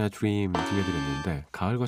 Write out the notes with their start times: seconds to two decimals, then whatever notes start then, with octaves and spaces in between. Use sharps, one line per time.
0.55 E3 F#3 C#4 A5 B5 D6 G6